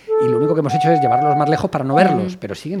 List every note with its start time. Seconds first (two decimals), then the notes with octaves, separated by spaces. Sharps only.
0.07 A4
0.69 F#5
1.92 F#5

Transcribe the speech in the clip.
y lo único que hemos hecho es llevarlos más lejos para no verlos, pero siguen